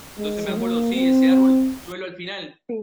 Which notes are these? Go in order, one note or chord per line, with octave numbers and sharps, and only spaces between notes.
G#3
A#3
C4